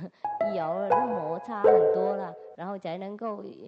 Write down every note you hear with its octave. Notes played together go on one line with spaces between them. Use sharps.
G#5
E5
B4 F5 G#5 B5
A4 B4 C5 D#5 F#5